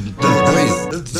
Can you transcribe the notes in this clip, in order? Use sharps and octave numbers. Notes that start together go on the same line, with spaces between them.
D3 F#3 B3 C#5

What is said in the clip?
da, da, băi, da, da, da.